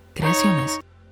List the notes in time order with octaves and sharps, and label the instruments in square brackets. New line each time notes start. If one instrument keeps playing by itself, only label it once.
[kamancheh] D#4 C#5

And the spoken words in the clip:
creaciones